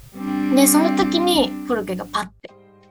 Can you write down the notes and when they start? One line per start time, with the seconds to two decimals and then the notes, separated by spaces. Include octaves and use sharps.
0.16 G3 C4 D4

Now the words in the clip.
で、その時にフォルケがパッて、